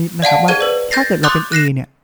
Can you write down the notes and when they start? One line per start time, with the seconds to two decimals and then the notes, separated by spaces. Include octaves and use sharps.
0.22 D5 F5 F#5 A5
0.48 G#4 C5 G#6 D#7
0.61 B4 D5
0.91 G6 A6 A#6 C7
1.23 C6 D6 D#6 F#6 G6 A6
1.52 F#6 A#6 C7 E7